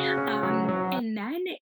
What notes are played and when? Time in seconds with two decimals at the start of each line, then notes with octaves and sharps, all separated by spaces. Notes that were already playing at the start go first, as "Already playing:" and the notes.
Already playing: C#3 F#4
0.17 C#4
0.43 F#3
0.68 F#3